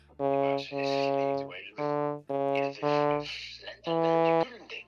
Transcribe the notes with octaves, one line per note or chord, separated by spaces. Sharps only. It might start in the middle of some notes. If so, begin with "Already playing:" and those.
C#3
C#3
D3
C#3
D3
E3